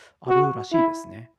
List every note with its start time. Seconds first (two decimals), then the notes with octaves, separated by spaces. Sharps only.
0.28 F#4
0.72 E4